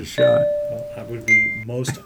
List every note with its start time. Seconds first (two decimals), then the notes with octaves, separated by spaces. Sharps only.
0.18 D5
1.28 C7